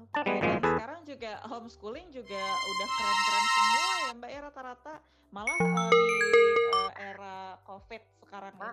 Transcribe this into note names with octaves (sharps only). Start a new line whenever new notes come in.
D4 A5
G3 G#3 B3
G#1 F#2 A#2 F3 G#3
E2 G#4 A4 B4
C6
A#5 C6 E6
C#7
F3
E6
A#4
D7
G#6
A#4
A#4
D6